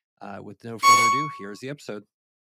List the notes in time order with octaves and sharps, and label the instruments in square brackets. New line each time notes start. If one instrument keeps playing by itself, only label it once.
[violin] C#6